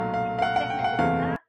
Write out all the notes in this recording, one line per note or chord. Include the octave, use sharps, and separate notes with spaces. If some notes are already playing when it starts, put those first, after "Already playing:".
Already playing: B1 A#2 F#3 A3 F5
F5
F5
F#5
F#5
G5
F5
F#5
F#1 E2 C3 E3 A3 F5